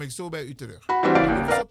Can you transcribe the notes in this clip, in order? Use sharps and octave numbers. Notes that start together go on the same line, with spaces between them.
F#4 B5
E3 G3 C4 D4 F#4
C#3 E3 C#4 D5 F5 D7
D#2 C#3
A#4 B4 D5 F5